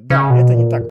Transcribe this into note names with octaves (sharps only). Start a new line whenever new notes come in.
C#3
B2
A#2